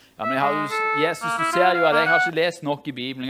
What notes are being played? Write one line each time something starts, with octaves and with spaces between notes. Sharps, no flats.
E5
G#3
A4
A#3
E4
F4
F5
A#3
F#5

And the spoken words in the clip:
ja, men har, Jesus, du ser jo at jeg har ikke lest nok i Bibelen.